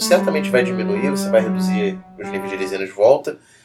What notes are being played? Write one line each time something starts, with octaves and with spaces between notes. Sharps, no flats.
A3
G3
F#3
G3
F#3
G3
G3